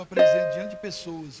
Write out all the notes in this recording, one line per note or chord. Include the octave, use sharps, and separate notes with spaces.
C5 D#5